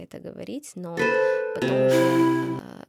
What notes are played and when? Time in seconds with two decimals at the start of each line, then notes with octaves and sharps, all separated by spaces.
0.97 A4 B4 C5
1.62 C3
1.92 E4